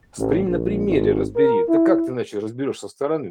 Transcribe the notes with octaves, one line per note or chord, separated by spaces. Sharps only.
A1
A#1
G#1
A#4
E4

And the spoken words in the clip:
на примере разбери. Так как ты иначе разберешь со стороны?